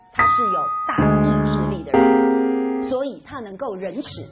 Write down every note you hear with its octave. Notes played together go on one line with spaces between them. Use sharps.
D#6 B6
D2 G#3
A#3 C4 G4 G#4